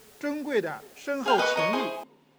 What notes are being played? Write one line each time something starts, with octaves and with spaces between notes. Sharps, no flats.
G#4 F5 G5
B4 D#5 B5 C#6
C#5 D#5 A#5
E4 G#4 C5 C6